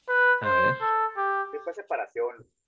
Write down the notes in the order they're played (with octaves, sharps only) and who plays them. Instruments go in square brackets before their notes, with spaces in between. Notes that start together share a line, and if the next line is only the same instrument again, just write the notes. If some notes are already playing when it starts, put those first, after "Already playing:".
[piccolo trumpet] B4
C5
A4
G4